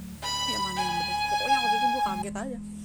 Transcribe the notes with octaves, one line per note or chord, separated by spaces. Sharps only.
B5
G#5